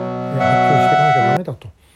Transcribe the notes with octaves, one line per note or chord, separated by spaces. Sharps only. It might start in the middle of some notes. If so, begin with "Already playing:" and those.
Already playing: B2 F#3
E5 F#5
A#2 G3